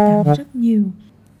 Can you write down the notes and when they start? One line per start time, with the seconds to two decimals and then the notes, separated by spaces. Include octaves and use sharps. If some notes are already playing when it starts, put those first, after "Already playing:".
Already playing: G#3
0.24 D3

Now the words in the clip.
tặng rất nhiều.